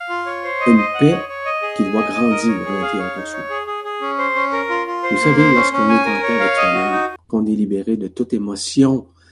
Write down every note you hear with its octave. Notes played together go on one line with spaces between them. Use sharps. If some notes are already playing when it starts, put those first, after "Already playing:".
Already playing: F5
F4
C#5
C5
D#5
D#5
F#5
C#5
C#5
D#5
G#4
G#5
D#5
D#5
A#4
C#5
G#4
F5
C#5
D#4
C#5
G#4
G#4
G#4
C#4
C5
C#4
A#4
F4
F4
C5
A#3
C5
C#4
C#4
G#5
A#4
C#5
F5
D#5
F#4
D#4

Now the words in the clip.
Une paix qui doit grandir à l'intérieur de soi. Vous savez, lorsqu'on est en paix avec soi-même, qu'on est libéré de toute émotion